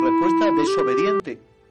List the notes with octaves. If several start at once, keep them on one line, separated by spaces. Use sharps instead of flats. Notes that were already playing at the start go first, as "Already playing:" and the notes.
Already playing: E4
G4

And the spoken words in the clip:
respuesta desobediente,